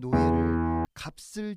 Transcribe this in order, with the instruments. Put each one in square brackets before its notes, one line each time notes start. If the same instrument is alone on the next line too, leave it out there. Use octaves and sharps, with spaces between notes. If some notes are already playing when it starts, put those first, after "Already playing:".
[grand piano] E2